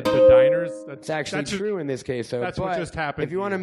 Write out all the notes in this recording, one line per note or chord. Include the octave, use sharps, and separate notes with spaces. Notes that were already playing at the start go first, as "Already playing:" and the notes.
D#4 C5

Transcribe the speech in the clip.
the, the diners. That's It's actually that's just- true in this case, though. that's what But just happened If you to want to you.